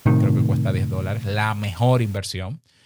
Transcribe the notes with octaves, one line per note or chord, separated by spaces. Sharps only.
A2 C3 D#3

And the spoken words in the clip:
Creo que cuesta 10 dólares. La mejor inversión.